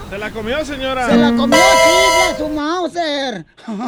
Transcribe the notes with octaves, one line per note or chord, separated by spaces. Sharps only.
A#3
C5 D#5 E5 B5 C7